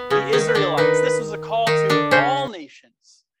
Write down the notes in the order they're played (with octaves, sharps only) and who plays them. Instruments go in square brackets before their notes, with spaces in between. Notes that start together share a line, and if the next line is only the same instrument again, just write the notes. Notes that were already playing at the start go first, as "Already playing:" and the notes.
Already playing: [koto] B3
[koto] C#3 C#4 [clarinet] G#4
[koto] D#3 D#4 [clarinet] G#4
[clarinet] B4
[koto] D3 D4
[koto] D#3 D#4 [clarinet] B4
[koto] D#3 D#4
D3 D4
[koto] C#3 C#4 [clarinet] C5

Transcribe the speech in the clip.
the Israelites, this was a call to all nations,